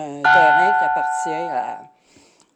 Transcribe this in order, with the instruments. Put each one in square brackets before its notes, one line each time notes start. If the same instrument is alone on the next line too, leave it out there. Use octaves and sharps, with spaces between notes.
[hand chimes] F#5 A5 F6 F#6